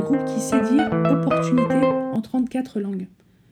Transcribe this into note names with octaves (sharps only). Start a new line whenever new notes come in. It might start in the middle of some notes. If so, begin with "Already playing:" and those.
Already playing: D#3
C4
A3 E5
F#5
E3
E5
E3 D#5
C5
C4
C5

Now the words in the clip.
groupe qui sait dire opportunité en 34 langues